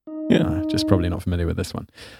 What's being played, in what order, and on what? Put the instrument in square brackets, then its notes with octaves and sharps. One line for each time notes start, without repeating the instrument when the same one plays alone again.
[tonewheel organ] D#4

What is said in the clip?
Yeah. Uh, just probably not familiar with this one.